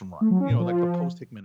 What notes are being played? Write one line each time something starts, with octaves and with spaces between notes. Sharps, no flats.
A3
F#3
C#4
A#2
F3